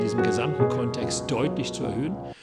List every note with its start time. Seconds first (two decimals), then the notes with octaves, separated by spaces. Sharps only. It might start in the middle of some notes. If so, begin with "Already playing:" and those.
Already playing: F#2 F#3 G#4
0.18 F#2 F#4
0.60 B2 G#4
1.01 C#2
1.42 F#3
1.83 C#2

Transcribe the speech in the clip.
diesem gesamten Kontext deutlich zu erhöhen.